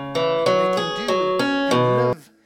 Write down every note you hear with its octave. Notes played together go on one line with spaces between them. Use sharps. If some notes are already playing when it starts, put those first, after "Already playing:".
Already playing: C#3
E3
F#3
G#4
F#3
C#4
B2